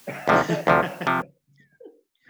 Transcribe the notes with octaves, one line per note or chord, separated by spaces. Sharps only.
D2 C3 F3
D2 C3 F3
C3 F3